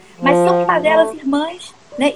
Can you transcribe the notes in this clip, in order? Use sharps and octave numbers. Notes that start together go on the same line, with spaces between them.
F3
A3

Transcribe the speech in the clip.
Mas são favelas irmãs, né?